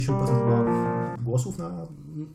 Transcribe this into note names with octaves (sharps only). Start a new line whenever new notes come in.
G3
A#3
A#2
F3
A#2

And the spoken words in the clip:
60% chyba głosów na...